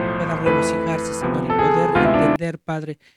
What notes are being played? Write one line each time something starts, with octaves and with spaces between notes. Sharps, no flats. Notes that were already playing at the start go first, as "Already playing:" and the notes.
Already playing: B1 A2 F3 C5
F2 E3 A3 E4 B4
D2 C3 F3 B3
A4
G#4
D2 C3 G#3 B3 F4
E4
D4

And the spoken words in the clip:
pueda regocijarse, Señor, y poder entender, Padre,